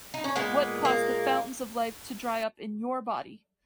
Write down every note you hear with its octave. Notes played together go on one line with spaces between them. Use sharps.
D#4
C#4
A#2 G#3 B3
A#3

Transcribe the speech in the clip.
What caused the fountains of life to dry up in your body,